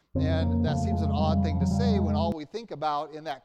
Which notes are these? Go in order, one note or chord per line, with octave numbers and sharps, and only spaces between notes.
F2 C#3 C4
A#3
F2 C#3 A3
G#3
F2 C#3 G3
F3
F#3
F2 C#3 G3
G#3